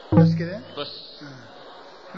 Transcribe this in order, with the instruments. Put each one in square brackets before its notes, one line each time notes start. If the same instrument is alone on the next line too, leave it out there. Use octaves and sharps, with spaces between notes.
[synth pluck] G#2 E3